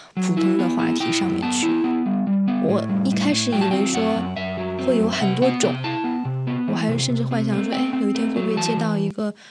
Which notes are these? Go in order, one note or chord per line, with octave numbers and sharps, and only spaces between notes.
F#3
E4
B3
E4
E4 G5
F#2
B3 A5
E4
B3
G3
G3
B3
A2
G3
A2
A2
F#3 G5
A5
C4 G5
F#2 F#5
F#2
F#2 E5
F#3
C4
F#2
E5
C3 F#5
B3 F#5
C3 G5
E4 A5
B3
C3
B3
E3
C3
C3
C4
A3
C4 G5
C4
A3
F#3
E3 A5
E3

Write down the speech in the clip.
普通的话题上面去。我一开始以为说会有很多种。我还甚至幻想说，哎，有一天会不会接到一个